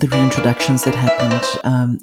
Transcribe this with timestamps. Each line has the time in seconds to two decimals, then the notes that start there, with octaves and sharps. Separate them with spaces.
0.12 E3 D5
0.36 A#3 D4
0.60 E3
0.83 A#3 D4
1.07 E3 E5
1.20 D5
1.31 C4 C5
1.35 A3
1.43 C5